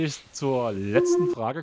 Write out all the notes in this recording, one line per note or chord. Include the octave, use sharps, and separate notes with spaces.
F4
F4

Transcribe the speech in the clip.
ich zur letzten Frage